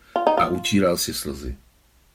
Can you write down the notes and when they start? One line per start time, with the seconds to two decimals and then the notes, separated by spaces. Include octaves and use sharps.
0.16 F4
0.27 D#4
0.37 F4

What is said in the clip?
a utíral si slzy.